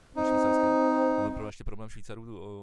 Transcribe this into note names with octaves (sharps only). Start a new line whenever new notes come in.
C4 D#4